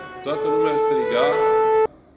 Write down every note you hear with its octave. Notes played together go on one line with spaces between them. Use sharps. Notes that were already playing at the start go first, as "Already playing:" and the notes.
Already playing: F#4
A4
B4
A4